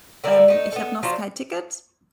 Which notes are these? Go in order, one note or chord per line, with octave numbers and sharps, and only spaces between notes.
D3 A#4 D5 E5
A3 D#4
B3 A4
F3 F#3 D4 F4